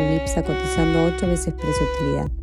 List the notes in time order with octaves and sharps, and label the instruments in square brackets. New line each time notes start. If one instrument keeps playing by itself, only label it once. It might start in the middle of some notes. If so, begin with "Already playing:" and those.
Already playing: [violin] C#4
F#4
B4